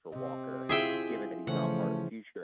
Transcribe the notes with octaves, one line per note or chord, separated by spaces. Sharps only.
C3 C4 D#5
E4 F4 G#4 E5 G5
C#3 E3 F3 A3 C#4 C5 F#5